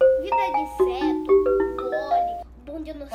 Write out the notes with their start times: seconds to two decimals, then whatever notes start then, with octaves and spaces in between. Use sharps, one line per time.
0.01 C5
0.32 A#5
0.54 G#5
0.80 F#4
1.01 D#4
1.29 G4
1.46 B4
1.60 E4
1.78 E6
1.92 D#5
2.11 F5